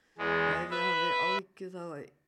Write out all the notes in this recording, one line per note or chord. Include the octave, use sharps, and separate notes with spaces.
E2 G#3
B4 E5